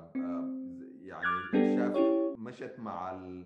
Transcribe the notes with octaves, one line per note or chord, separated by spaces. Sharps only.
C4
D6 F6 F#6 G#6 A6
G3 B3 D4 G4 A4
C#4 E4 G4 C#5